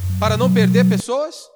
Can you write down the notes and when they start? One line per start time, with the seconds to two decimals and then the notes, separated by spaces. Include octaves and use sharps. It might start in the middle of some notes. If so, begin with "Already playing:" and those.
Already playing: F#2
0.10 F#3
0.26 B2
0.42 F#3
0.59 B2
0.75 F#3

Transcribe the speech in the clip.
para não perder pessoas?